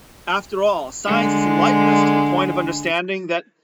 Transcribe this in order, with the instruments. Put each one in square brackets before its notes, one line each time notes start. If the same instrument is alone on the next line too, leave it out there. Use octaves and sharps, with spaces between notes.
[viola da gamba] D3 G#3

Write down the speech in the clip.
After all, science has enlightened us to the point of understanding that